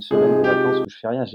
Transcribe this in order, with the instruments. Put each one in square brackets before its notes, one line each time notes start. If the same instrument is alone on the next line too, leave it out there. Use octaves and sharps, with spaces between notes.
[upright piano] C3 F3 G#3 D#4 [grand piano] G#4
[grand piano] G4